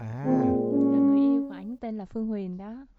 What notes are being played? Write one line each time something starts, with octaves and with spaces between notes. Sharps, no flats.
A#2 G#3 C4
C#4